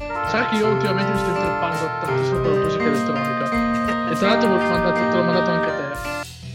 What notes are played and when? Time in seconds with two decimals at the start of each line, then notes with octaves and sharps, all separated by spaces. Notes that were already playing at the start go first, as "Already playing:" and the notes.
Already playing: D4
0.10 A#4
0.15 F4 A4
0.27 D#3
0.39 F4 A4
0.63 C3 F4 A4
0.99 G3
1.36 D4
1.72 D#3
2.07 C3 G4 A#4
2.31 C5 D#5
2.44 G3
2.56 C5 D#5
2.79 A#3 C5 D#5
3.16 F4
3.52 A#3
3.88 A#4
4.24 A#3 D#4 G4
4.61 F4
4.96 A#3
5.33 A#4
5.68 F4 D5
6.05 D4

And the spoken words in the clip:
Sai che io ultimamente mi sto intrippando tantissimo con la musica elettronica. e tra l'altro mandato- te l'ho mandato anche a te.